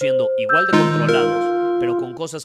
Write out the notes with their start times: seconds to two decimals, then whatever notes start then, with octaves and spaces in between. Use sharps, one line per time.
0.01 C5
0.49 E6 G6
0.73 D#3 G#3 D#4 F4
1.09 F4 A#4